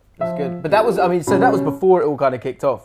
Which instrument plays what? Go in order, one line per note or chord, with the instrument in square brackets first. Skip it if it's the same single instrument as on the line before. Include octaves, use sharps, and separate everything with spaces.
[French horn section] F3 [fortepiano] E5
[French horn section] F#2 F4 G4
[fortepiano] B2 G3 [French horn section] C#4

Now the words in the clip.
That's good. But that was, I mean, so that was before it all kind of kicked off,